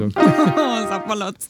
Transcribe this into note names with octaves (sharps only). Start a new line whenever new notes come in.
D#4 F4 G4